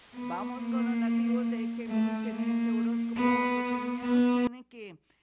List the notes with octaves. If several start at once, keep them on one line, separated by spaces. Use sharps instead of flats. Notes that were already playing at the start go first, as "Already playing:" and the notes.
B3
A#3
A3
A#3
B3
B3